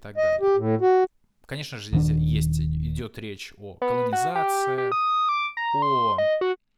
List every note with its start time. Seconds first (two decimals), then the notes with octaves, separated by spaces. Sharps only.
0.17 D#5
0.41 G4
0.56 A2
0.81 F#4
1.92 D#1 D#3 D4
3.82 B3
4.13 F#4
4.35 G4
4.78 G4
4.92 D#6
5.29 D6
5.57 A#5
5.82 C6
6.18 D#5
6.41 F#4